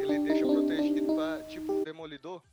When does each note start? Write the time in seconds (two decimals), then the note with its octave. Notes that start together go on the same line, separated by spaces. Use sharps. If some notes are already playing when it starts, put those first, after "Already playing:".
Already playing: G4
0.09 D4
0.30 D#4
0.44 C4
0.49 D4
0.79 D4
1.09 D#4
1.69 G4